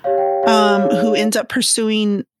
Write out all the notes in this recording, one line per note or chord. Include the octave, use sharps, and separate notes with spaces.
G4 C#5 F5
G5
G4 C#5 F5
D#4 G#4 C#5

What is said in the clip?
um, who ends up pursuing